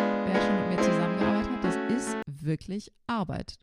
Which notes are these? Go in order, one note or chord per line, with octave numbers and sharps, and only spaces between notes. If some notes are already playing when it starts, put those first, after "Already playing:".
Already playing: G#3 B3 D4 F4
G#3 B3 D4 F4
G#3 C4 E4 G#4 C5
G#3 C4 E4 G#4 C5
A3 C#4 F#4
A3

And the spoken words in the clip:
wer schon mit mir zusammengearbeitet hat, das ist wirklich Arbeit.